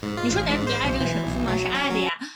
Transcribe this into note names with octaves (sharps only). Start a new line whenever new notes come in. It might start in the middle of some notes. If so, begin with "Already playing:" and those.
G#2
F4
A1
G#2
C5
B1
E3
B1
F#3
C#4
F#3